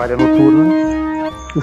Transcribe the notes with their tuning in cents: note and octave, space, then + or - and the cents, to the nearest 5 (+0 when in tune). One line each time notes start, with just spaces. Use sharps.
D#4 +10